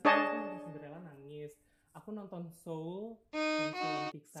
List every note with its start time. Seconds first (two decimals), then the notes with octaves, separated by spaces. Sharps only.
0.05 D4 G#4 C#5 D#5 A5
3.34 D#4 D#7
3.75 D#4 F#4